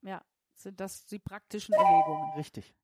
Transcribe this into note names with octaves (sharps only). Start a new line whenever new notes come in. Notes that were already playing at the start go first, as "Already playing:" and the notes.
D#5
B5
G5